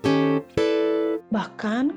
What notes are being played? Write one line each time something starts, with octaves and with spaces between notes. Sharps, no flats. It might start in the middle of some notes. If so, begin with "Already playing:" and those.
D#3 C#4 G4 A4
E4 A4 B4 D5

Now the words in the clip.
Bahkan